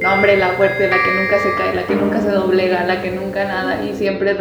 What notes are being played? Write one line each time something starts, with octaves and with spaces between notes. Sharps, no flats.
C7
G#6
D6 A#6 B6 D7
G3 G#3 D4 D#4 A#4 D5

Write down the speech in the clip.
no hombre, la fuerte, la que nunca se cae, la que nunca se doblega, la que nunca nada y siempre